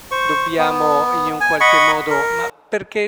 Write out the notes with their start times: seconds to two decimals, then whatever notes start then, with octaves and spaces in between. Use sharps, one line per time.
0.11 C5 C#6
0.58 B3
1.40 G#5
1.60 D#5 F#5 B5 C#6
2.10 A#4